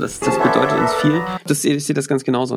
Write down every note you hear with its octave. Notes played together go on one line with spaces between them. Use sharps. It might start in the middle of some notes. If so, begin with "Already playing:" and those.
D#2 F3 C#4 G#4 A5
B3 F4 A4 C#5 D5 E5 A5
C#5
A#4 B4 A5
D5
F#3 A#5